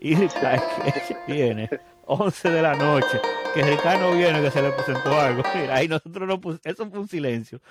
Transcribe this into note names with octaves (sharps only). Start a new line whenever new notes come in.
F3 A#3 C#4
F4
E4
F4
A#4
A#4
G3 C4 C5
C5
A#4
C5
C#5
A#4
C5
A#4
F4
C5
C#5
C5
C5
G#4
A#4
G#4
G3 C#4 G4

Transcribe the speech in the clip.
Y Ricard, que viene. 11 de la noche. Que Ricard no viene, que se le presentó algo. Mira, ahí nosotros no pusimos, eso fue un silencio.